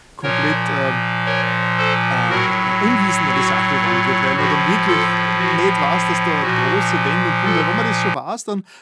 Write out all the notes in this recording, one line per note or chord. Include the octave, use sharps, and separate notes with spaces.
A#2 F3 A#4 C#5
A#4 C#5
A4 C5
A2 F#3 F#4 A#4
F#4
F4
A2 F3 F#4
F4 A4
F#4
A#2 F3 F#4
F4 A4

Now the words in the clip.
komplett ähm, äh, äh, unwissend an die Sache rangeht, weil man dann wirklich nicht weiß, dass da eine große Wendung kommt. Weil wenn man das schon weiß, dann